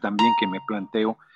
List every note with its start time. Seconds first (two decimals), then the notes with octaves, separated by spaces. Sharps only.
0.19 A#5